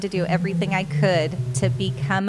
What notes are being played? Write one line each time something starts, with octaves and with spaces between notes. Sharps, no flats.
E3
E3
F3
E3
D#3
D3
C3
B2
C3
B2
B2
C3
C#3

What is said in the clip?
to do everything I could to become